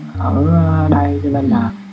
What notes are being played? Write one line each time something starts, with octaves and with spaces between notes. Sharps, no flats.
F#2
A#2
G2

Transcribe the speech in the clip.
ở đây cho nên là